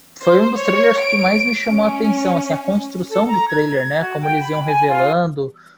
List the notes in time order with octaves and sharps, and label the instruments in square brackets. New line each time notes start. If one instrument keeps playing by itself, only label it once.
[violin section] C5
C#5
D7
C#4
[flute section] A4
A#5
G#6
F#4
G5
B5
G#5
F4